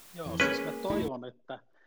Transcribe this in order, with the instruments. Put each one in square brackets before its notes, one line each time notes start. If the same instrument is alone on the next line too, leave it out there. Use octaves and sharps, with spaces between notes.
[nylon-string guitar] F2 E3
[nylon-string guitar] G#3 A#3 [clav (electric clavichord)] C#4 B4
[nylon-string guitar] A3 D#4 E4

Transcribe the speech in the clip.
Joo, siis mä toivon, että